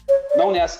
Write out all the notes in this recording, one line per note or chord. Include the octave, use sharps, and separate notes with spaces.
C#5
D5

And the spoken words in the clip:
Não nessa.